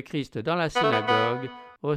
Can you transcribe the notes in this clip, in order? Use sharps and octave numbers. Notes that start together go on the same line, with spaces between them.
B3
A3
B3
B3